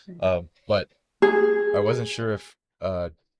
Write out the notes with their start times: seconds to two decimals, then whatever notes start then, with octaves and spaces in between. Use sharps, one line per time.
1.22 G#4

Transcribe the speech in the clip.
Um, but I wasn't sure if uh,